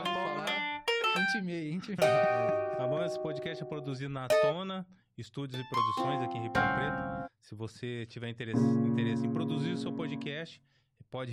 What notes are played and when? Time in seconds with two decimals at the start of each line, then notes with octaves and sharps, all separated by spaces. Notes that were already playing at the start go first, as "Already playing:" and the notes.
0.05 F4
0.47 D4
0.88 A#4
1.04 A4
1.16 G5
2.02 D#4 F#4 G4 D#5
4.30 A4 D#5
5.54 A5
5.74 C6 C#6
5.97 F3 C4
6.55 D1 C2 C4 C#4 F#4 F5
8.54 A#2 C#3 C#4